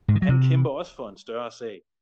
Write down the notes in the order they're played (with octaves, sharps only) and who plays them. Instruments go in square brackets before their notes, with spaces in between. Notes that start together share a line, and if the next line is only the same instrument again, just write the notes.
[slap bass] G#2
D#3
F#3
C3